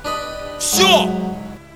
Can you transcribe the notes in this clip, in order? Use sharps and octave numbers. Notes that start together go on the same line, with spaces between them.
D4 B4 D#5 B5
G#2 F#3